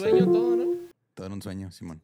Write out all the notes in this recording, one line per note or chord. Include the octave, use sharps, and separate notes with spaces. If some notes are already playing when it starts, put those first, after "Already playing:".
A4
F#4
F#3
F4